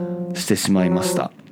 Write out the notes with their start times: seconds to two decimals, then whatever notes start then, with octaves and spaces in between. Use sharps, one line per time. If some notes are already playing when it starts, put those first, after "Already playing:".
Already playing: F3 F#3
0.78 F#3
0.91 F#3
1.05 F3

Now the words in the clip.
してしまいました。